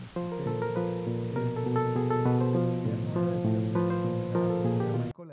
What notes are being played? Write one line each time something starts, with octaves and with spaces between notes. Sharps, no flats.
F3 C5
A#4
A#2 A4
A#4
F3 B4
A#2
B2 A#4
A4
B2
A4
B2 G#4
A4
B2 B4
C5
F3
A2
F3
A2
F3 B4
C5
A#2
F3 A#4
A4
A#2 G#4
G4
B2 F4